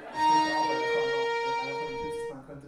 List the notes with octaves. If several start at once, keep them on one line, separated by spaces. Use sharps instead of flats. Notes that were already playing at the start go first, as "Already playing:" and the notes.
D#4 A#5
A#4